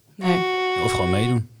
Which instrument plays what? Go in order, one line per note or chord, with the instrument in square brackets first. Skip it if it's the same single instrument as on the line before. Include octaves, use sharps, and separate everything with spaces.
[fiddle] F#4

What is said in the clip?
Nee. Of gewoon meedoen.